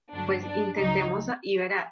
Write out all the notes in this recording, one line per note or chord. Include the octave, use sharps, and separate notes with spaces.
G2 D3 F#3 D4
D4
C#2 C#3 F#3 D#4